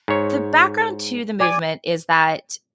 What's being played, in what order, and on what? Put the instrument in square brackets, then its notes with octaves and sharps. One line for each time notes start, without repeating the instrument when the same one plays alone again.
[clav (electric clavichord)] G#2 C#5
[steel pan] D5 G#5 D6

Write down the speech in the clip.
the background to the movement is that